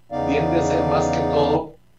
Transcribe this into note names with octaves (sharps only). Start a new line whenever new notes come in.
E2 C#3 B3 D#4 D5 F5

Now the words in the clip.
tiende a ser más que todo